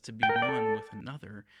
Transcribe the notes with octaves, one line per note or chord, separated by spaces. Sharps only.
G5
A#4
G5
D5
A4